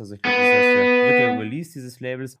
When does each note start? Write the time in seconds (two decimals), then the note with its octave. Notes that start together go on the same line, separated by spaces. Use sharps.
0.25 B3